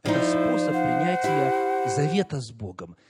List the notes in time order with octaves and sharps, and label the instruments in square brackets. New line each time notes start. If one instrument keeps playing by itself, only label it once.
[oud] F3 D#4 [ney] E4 [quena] C5 [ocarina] D5
[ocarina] F5 [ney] F#5
[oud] E4 [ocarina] G4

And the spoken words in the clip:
Это способ принятия завета с Богом.